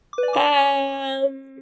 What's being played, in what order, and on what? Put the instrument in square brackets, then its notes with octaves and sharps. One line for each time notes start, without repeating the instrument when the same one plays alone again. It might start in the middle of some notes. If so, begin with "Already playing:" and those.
[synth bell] D6
B4
D5
G#5
D6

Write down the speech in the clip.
Um.